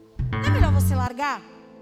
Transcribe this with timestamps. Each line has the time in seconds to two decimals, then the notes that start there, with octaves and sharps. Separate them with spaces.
0.19 B2
0.32 A2
0.46 G2
0.60 F#2